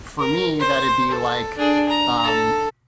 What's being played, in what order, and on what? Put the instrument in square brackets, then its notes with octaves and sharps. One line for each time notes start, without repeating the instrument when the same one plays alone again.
[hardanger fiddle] A#4
C5 C6
A4
D4 G#4
A#5
A4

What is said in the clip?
for me, that'd be like, um,